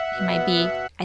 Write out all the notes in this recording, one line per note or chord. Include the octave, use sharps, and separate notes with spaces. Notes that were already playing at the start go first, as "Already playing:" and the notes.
Already playing: E5 F#5
B2
B3
B2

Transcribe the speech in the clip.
he might be. I